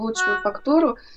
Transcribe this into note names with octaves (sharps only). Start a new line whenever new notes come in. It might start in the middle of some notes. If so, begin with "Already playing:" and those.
F#4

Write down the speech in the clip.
лучшую фактуру,